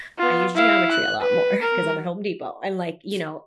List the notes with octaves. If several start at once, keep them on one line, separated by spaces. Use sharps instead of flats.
B3 F4
E4 F5
F#6
B4
A#4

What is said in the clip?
I use geometry a lot more because I'm at Home Depot, and like you know,